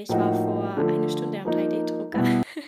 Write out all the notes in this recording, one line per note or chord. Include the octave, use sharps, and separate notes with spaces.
A2 F3 A#3 D#4 F#4
D3 F3 A3
F3 A#3 D#4
B2 G3 B3 E4